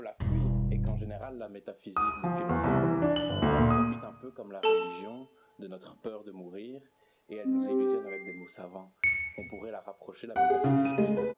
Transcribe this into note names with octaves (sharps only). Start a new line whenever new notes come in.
E1 G2
D#6
F3
E2
C2
E3
D4
F#7
G1
D2
A#2
D#6
A4 A5
D#5
C4
G4
C7
C#7
F#5
G#4
C#3
D#7
G#3
B4